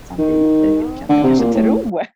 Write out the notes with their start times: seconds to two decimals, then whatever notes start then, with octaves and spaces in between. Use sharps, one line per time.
0.18 D#3
1.09 D3
1.23 C3
1.39 A#2
1.54 A2